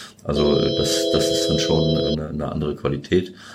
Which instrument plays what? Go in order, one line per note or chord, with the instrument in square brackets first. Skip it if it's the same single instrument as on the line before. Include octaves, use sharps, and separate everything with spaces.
[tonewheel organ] E4 G#4 B4 C5 E5